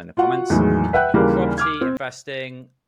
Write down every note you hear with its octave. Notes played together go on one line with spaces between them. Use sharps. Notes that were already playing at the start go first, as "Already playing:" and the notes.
F4 F#4 F#5
E2 A2 D#3 E3 F#3 G#3
B4 E5 F#5 G5 F#6
D#2 C#3 E3 G3 A#3
D6 F6 G#6
C4